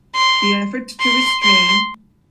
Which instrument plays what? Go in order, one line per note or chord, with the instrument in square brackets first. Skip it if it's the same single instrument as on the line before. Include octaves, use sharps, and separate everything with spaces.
[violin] C6
C6
C6